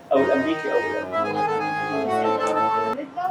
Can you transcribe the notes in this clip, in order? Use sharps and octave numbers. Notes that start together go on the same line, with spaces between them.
F#2 D#4 D#5
F#2
D#3
D#3
F#2
F#2
G#2 E4 E5
G#4 G#5
D#3
G#4 G#5
G#2 A4 A5
D#3 G#4 G#5
G#2
A3
A2 F#4 F#5
C4 A4 A5
A2 A4 A5
A2 A4 A5
A2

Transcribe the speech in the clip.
أو الأمريكي أو هو حضرتك دوت على الردة